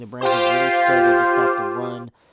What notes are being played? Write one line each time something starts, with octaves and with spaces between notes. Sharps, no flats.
F4 G4 C5